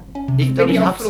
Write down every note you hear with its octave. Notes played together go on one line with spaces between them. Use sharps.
C#4
C3
C4
C4
F#3 C#4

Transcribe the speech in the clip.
Ich Bin glaube, ich auch habe froh.